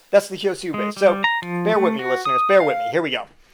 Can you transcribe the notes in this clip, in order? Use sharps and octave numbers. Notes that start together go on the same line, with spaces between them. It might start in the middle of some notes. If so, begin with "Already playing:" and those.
G#3
G3
A#5
F3
A3
F#4
D#6
F5